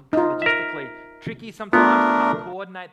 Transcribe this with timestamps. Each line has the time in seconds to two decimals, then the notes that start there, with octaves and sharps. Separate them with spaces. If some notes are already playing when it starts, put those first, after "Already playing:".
0.13 D#4 F4
0.42 A#4 E5
1.73 A3 B3 D4 F4 A#4